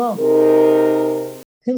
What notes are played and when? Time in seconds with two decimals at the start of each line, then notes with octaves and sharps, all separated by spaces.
0.19 C3 D#4 G#4 A#4